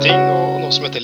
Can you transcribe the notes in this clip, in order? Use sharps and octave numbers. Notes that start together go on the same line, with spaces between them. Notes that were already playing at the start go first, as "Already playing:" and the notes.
Already playing: C#3 A3 E4 B4
F#4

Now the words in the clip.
ting, og noe som heter